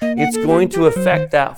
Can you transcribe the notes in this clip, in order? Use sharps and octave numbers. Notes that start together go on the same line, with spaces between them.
A#3 D#5
F#5
A4
G4
G4
A#4
F#3 C5
D5
D#3 C5